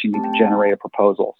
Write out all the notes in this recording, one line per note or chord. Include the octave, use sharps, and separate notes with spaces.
A3 C4 G4 A5
G5
A5